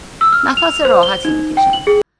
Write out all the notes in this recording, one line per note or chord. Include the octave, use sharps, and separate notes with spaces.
E6
F6
F7
C5
G7
D#4
G5
F#7
G#4